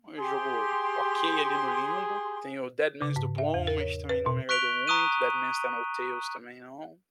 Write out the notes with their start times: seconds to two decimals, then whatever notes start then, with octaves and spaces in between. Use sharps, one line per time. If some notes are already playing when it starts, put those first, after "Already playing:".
0.19 G4 G#4 C6
3.02 C#3
3.16 G#2
3.38 E5
3.54 E2
3.67 A#4
3.81 C#5
4.09 B4
4.26 B2
4.49 C#6 F#6 B6 D7 F7 G7
4.87 A#5 C#6 D#6 F#6 D#7